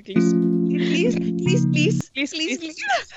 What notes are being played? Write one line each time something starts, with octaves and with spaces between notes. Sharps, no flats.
F3 A3 C#4 F4
C#3 F3 A#3 D#4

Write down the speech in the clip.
clis. Please, please, please, Clis, please, clis,